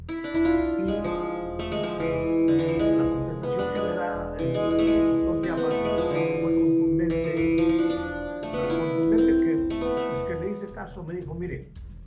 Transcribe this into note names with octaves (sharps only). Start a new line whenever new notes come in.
E4
D4
E4
F4
G#3
F3
A3
G#3
F3
E3
D3
E3
F3
G#3
B3
D4
G#3
E3
G#3
G#3
A3
G#3
C4
B3
A3
G#3
F3
D3 E3
E3
F3
E3
F3
F3
D4
D4
A3
B3
F4
E4
C4
A3
B3
A3